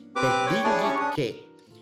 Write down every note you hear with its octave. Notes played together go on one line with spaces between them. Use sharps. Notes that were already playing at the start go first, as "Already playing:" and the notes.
C4 G4 B4 D6
C#5 G5
D4 E4 G#4 C#5 D5 G#5
C#4 G4 C#6
D4 D#6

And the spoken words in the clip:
per dirgli che